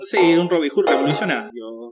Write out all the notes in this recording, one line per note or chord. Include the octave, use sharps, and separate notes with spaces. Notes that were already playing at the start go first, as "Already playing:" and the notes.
C5 A5
F4 C5 D#5
G#4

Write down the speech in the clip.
Sí, un Robin Hood revolucionario.